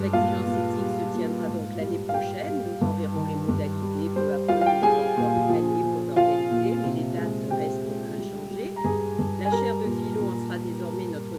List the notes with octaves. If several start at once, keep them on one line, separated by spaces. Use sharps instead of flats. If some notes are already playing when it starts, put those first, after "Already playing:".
Already playing: G2 G#3
A#2 F4 F5
A#2
G3
A#2
G#2
G3
F5
G3 G4 G5
G3
G2
D#3
G2
G3
G3 C5
G3 F4 F5
F5
G4 G5
G3 G#4 G#5
A#2
F3
F3
F3 F4 F5
A#2
C3
G#3
C3 G4 G5
G#3
G3
G3
A#5
G2 G#4 G#5
G2
G#5
G3 A#4 A#5
A#2
A#2